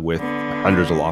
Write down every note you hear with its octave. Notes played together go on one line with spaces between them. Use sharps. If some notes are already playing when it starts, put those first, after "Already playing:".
D3 B3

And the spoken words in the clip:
with hundreds of law